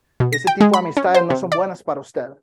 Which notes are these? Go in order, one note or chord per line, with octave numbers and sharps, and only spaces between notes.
B2
A#6
G5
G#3
B5
C#4
C5
C3
D5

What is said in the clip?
Ese tipo de amistades no son buenas para usted.